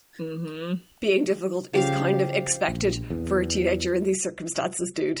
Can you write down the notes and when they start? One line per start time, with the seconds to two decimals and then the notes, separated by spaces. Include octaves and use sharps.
1.73 C#3 F3 G4 F5
2.68 A#1
3.10 E2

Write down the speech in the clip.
hmm being difficult is kind of expected for a teenager in these circumstances, dude.